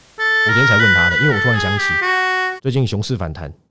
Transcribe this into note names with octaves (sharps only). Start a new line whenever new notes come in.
A4
A#4
B4
B4
A4
G#4
G4
F#4